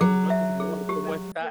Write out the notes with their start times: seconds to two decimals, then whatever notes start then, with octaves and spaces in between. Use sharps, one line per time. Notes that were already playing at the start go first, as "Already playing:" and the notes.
0.01 F#3 G#4
0.30 E5
0.60 G#4
0.89 G4